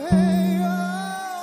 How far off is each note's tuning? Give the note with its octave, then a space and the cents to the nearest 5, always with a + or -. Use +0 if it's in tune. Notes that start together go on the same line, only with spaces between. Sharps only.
F#3 +20